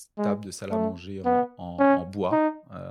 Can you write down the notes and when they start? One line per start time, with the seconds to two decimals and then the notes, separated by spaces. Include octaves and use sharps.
0.18 G#3
0.71 A3
1.25 B3
1.79 C#4
2.32 D#4